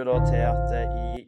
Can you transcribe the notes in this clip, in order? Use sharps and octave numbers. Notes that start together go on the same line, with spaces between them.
A1 D3 F3 F4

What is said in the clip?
jo da til at i